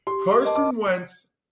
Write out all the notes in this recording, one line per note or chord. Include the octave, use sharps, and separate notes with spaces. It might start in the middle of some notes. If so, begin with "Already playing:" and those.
G4 C6
D6
A#4 D#5 A5
D6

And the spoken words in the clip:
Carson Wentz